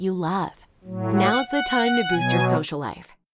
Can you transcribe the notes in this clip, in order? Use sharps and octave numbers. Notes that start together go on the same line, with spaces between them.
A2 F#3
F#5
F#5
B2 F#3 G#5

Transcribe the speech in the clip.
you love. Now's the time to boost your social life.